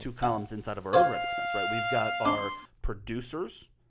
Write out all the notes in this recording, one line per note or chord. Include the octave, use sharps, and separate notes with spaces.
F#5
F4 C5 C#5 F5
D4 C6